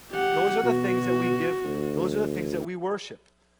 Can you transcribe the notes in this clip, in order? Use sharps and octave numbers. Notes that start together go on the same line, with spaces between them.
G4 F#5
B2 F#4
D2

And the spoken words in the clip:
Those are the things that we give, those are the things that we worship.